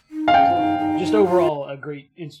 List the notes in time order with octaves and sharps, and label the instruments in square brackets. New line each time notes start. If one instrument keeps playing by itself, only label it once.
[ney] D#4
[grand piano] F5
[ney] C#4 [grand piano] G5
[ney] F4
D#4
D#4
D#4
F4